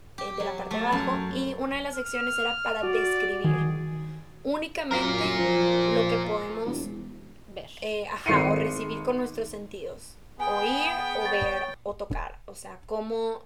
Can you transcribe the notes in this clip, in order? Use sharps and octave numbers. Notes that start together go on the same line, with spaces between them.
G4
F#3
A3
F#2
F6
F#4 D5
D#3 G#4
F#2 F4 A#4
F#2
F3
E1
G#1 C7 C#7 D#7
B3 G#4 G5 G#5
C#5 A6